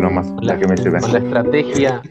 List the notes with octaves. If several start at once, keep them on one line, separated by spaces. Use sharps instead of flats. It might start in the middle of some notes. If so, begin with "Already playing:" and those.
Already playing: G3 C#4
G3
G3
B2
B3
B3